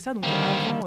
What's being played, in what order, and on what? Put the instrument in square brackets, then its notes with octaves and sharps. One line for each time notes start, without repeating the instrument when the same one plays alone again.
[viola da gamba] D3 D#3 G3 [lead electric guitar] A#3 C4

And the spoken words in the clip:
ça Donc avant